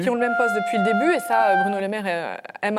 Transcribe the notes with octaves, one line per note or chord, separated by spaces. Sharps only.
F5
G5